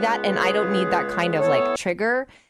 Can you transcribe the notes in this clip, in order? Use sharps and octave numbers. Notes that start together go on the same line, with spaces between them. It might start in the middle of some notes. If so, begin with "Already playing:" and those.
Already playing: C#2 C#3 G#3 B3
B4
C#5
G#4 B4
A2 E3 B3 A4 C#5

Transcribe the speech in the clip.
that, and I don't need that kind of like trigger